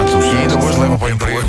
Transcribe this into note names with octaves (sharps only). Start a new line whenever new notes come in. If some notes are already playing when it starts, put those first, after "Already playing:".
Already playing: E2 E3 C4 G4